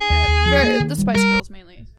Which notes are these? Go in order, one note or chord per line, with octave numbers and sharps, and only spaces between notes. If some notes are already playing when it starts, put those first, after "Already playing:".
Already playing: G#4
D#2
D#2
F3
A#3
D#3
G3
G3 A#4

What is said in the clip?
Yeah, very the Spice Girls mainly.